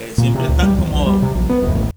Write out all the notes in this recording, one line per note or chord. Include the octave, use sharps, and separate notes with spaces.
A#2
C3
C#2
G3
E2
B1
G3
C3
A#1
B3
D1
A1